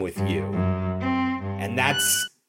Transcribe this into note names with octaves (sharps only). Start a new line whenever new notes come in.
G2
F#2
C4
G2
F#6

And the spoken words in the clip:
with you? And that's